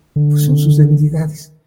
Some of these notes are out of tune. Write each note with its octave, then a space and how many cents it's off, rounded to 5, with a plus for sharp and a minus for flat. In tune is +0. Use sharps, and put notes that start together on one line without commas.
D3 +5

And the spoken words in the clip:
pues son sus debilidades.